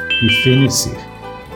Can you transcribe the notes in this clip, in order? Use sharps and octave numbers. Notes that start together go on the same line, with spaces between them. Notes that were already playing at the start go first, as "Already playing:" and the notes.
Already playing: G6
E7 G7
D7 F#7